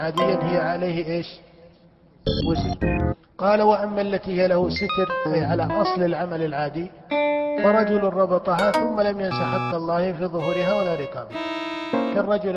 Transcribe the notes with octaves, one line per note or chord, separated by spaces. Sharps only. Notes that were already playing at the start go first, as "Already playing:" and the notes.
E3 B3 C4 C5 E5 C6
F#1 D2 A4 C5 C#5
C#4
D1 F#2 F5
B1 E2 G#2 D#3 F3
D#2 B2
E2
C7
D#6
C5
D#3
A1
E4
F#4
D4
G#3
A#4 C5 F#5 E6
B3 D#4
B2 G#5 D6 E6
C#5
D#4 E4
A#3 C#4 C5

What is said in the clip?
عاديا هي عليه إيش؟ وزر. قال وأما التي هي له ستر أي على أصل العمل العادي فرجل ربطها ثم لم ينس حق الله في ظهورها ولا رقابها. كالرجل